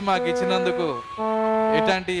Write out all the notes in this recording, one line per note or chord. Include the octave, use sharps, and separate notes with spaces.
B3
A3